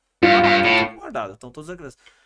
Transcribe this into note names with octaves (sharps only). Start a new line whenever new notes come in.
G2 F4
G2
A2